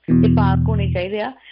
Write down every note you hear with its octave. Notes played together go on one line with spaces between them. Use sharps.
E2 B2 E3